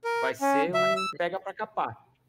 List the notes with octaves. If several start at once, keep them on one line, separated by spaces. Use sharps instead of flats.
A#4
C#4
E5
E6